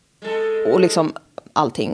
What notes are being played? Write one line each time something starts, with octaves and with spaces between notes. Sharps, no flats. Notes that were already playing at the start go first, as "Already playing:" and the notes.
G#3 A4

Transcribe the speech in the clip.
Och liksom allting.